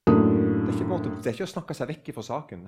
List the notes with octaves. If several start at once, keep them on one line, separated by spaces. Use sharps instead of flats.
F#2 A2 A3 A#3 D4 D#6